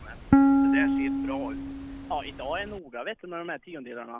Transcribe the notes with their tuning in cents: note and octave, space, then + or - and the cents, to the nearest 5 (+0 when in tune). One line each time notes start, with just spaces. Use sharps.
C#4 -15